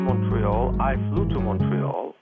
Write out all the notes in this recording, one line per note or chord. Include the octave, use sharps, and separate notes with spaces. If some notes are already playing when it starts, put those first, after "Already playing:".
Already playing: F#3
G#2
G#1
G#1
G#2
G#2
F#1 E3
E3
F#2 F#3
C#3 G#3